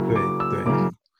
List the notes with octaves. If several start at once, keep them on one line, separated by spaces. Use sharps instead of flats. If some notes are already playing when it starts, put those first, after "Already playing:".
Already playing: C#3 F#3 A#3 E4
D6
E6
C#3 F#3 A#3 E4 D6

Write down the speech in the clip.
对对，嗯，